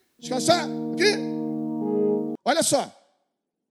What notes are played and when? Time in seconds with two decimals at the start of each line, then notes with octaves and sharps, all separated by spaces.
0.20 D#3 A#3
1.81 G#3 G#4